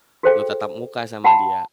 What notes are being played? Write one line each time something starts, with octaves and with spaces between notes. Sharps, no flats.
F#4 G#4 A4 C5 F5 G5
F#4 F#5 G5 A5 B5